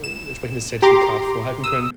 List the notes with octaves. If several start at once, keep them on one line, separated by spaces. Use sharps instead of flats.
E7
G4 A#5 C6 D6
D#6 E6